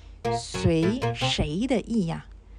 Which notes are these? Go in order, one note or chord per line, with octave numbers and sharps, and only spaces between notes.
A#2 A#3
F#2 F#3
A2 A3
A#2 A#3
C3 C4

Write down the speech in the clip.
随谁的意呀？